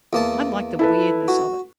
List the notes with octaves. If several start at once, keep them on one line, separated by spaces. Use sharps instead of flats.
E2 A#3 A5
E4 A4 B4
F#4